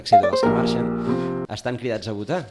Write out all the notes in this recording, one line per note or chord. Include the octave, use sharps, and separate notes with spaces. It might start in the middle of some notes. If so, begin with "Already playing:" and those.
F5
D5
C5
A#1 A#2 A#3 G4 A#4
C3 F3 C4